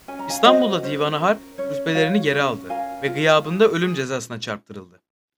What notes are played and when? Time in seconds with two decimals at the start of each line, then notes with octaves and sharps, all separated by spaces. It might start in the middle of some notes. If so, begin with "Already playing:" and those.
0.08 C#4 G#5
0.19 A#5
0.30 F5 G#5
0.46 F#4 C5 D#5
0.83 C#4 C5
1.20 A#4
1.58 C#4 C#5
1.95 F#4 C#5 F5
2.33 C#4
2.70 A#4 F5 G#5
3.08 F4
3.44 G#4
3.82 G#4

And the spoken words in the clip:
İstanbul'da divanı harp rütbelerini geri aldı ve gıyabında ölüm cezasına çarptırıldı.